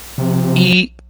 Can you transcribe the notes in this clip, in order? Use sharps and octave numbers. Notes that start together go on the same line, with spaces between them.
C3 F3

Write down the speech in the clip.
y